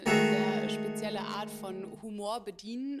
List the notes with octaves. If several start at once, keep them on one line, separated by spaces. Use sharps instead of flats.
D#3 G#3 A3 F#4 E5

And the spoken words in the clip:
eine sehr spezielle Art von Humor bedienen